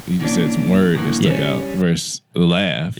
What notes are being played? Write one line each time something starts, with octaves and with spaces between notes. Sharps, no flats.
B2 E3 G3 A#3 C#4 D4
F#2 A2 D3 E3 A#3
G3 C#4